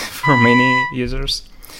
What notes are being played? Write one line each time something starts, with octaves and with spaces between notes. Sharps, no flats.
B5